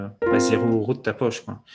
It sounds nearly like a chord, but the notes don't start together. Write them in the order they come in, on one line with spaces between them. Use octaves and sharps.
A#4 F4 C4